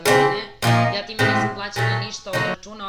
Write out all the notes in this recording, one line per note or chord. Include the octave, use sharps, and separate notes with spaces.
C#3 E3 A3 C4
A#2 F3 A#3 D#4
A2 E3 G#3 C4
A#2 F#3 A3
D3 F#3 A#3 D#4